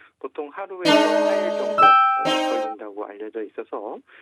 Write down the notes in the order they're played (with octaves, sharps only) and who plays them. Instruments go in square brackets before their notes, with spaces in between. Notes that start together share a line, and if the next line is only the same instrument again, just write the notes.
[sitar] G#3 D4 D#4
[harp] G5 E6
[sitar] C4 D#4